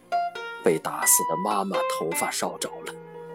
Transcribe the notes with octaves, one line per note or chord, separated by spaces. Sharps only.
F5
A#4
B5
E6
C5
D4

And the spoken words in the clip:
被打死的妈妈头发烧着了，